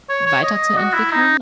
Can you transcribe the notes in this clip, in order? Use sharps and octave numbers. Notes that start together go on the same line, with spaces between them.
C#5
C#5
D#5
F#4
E4
D#4